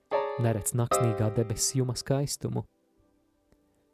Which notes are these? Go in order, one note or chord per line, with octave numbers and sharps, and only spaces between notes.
G#4 C#5 D5 A5 A#5
G4 C5 D#5 F5 D#6 E6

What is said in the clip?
neredz naksnīgā debesis juma skaistumu–